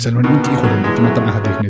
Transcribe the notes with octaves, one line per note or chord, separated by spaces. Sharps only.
B2 D#3
B2 D#3
D#3 F#3
E3 G#3
F#3 A3
A3 C#4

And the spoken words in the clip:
सेलमेट पनि केही खोलेन यति मात्र आँखा देख्ने